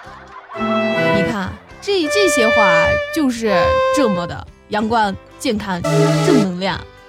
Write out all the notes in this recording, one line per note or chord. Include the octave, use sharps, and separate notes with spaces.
A#2 A3 G4 E5
C3 E3 E4 B4
D5
C5
D#3 D4 G#4 E5